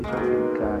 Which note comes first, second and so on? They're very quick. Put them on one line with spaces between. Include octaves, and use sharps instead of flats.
G#3 A#3 B2 D#3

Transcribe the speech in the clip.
y sobre